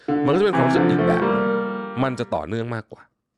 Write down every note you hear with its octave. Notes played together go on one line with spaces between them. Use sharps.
D3
C3 E3
D3 F3
F3 A3
G3 A#3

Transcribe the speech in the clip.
มันก็จะเป็นความรู้สึกอีกแบบหนึ่งมันจะต่อเนื่องมากกว่า